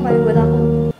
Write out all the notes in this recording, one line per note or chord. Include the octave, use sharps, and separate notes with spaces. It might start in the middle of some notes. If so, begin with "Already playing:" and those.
Already playing: D#2 F#3 A#3
D#3 A#4
D#2
A#3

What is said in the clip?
paling gue takut.